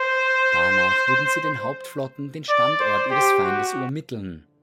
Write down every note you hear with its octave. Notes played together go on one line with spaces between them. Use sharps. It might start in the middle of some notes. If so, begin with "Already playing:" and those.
Already playing: C5
D5
C5
G4
F#4